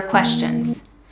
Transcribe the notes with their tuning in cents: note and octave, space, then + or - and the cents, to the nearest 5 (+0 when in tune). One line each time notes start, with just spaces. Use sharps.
E3 -45 A#3 +15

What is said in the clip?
questions.